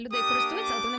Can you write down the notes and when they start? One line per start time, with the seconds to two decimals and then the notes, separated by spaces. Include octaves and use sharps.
0.11 A#3 D4 G4 D#6
0.61 D6